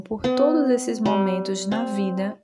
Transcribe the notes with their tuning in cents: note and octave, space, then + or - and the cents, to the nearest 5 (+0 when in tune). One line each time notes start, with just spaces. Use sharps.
B3 +45
G3 -25
C4 +0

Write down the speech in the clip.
por todos esses momentos na vida